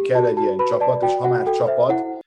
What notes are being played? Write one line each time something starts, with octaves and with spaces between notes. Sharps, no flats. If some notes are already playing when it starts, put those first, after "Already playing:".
Already playing: G4
F#4 A5
F#4 A5
B4 B5
D5 A5
F#4 G5
F#4 F#5
A4 G5
C5 E5
E4 F#5